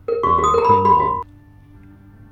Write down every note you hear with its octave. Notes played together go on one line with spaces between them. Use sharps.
A#4
F#4 C#6
F#4
D#6
A#4 A#5
A#4 B5
F#4 B5
F#4